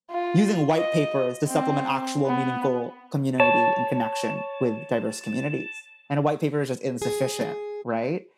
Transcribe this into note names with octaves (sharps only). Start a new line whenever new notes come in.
F4
D#5
C4
B3
C#5 A5
G#4